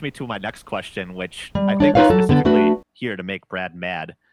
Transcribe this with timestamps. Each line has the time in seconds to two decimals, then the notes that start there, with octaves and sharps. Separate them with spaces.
1.55 G3
1.80 D4 C#5
1.95 D#4 F4 B4 C#5 F5
2.10 F#3 A4
2.29 D3 B3 A4
2.45 A3 D4 F#4 B4